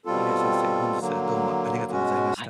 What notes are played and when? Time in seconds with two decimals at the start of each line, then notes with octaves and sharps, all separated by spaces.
0.05 B2 G3 C4 F4 A4
0.99 D3 F#3 A#3
1.92 B2 G#3 C#4 F#4